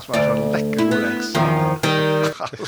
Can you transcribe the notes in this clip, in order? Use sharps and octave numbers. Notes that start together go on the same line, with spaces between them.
D2 D5
E4
B3
E2 D#3 F3
D#3 G3